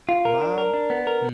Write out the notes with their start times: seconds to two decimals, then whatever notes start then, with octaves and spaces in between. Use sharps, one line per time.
0.09 F4
0.25 A#4
0.41 D4
0.58 A#4
0.74 D4
0.90 B3
1.07 A#4